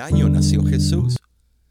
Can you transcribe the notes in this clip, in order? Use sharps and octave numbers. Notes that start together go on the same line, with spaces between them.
E2 D3 G3 D4
B2